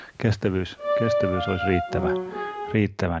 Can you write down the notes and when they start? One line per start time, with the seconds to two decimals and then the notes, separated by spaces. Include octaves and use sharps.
0.84 D5
1.39 F5
1.92 F#3
2.36 G#4